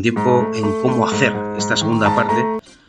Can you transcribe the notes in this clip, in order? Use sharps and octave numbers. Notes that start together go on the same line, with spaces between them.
G#2
A3
A3
A3
G#2
G#2
G#2
D#3
G#2 A5
A3 A#5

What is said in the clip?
tiempo en cómo hacer esta segunda parte